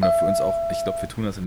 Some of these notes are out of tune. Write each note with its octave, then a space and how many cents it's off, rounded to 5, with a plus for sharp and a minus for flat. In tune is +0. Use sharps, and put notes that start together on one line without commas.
E5 +25